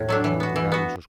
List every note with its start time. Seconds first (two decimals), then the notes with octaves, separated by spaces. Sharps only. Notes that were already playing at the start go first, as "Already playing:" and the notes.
Already playing: A2
0.09 F#3 A3 D4
0.24 E3
0.40 B3 F#4
0.56 E3
0.72 B3 F#4